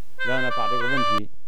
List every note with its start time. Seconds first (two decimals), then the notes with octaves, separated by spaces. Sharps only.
0.20 C5
0.28 B4
0.38 C5
0.50 D5
0.81 B4
0.89 C5
0.97 D5